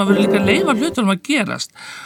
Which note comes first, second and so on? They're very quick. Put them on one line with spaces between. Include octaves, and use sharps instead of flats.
A3 G3 F3 C4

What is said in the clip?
maður verður líka að leifa hlutunum að gerast.